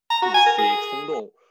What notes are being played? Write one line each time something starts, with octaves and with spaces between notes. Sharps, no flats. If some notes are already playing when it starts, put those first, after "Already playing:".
A#5
F#4
G#5
A#4
G#4